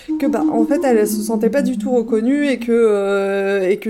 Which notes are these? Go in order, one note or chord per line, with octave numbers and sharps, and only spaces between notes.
D#4
D4
D#4
D#4
F4
A#3
G#3
G#3
G3
G3
G#3
A#3
C4
A#3
A#3
A#3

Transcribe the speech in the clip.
que bah en fait elle, se sentait pas du tout reconnue et que et que